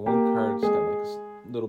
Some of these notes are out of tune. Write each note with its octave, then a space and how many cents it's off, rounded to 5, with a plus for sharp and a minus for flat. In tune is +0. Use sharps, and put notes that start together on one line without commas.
A#3 +0 G4 +0
G#3 +0 G#4 +0